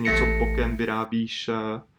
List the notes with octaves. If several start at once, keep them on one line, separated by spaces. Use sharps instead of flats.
A1 A3 A#6 C#7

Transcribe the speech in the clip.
něco bokem vyrábíš eh,